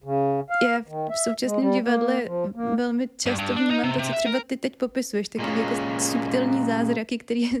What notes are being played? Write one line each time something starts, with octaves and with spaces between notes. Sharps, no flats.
C#3
F5
D#3
E5
G#3
G3
A#3
F3
A#3
G2
G2
D4
D#4
C3
C3
E5
A#4
A#2 G#3 A#3 C#4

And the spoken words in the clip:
já v současném divadle velmi často vnímám to, co třeba ty teď popisuješ, takový jako subtilní zázraky, který je